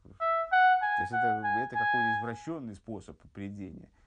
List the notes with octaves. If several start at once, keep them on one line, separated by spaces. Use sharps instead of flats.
E5
F#5
G#5
F#5
G#5
G#5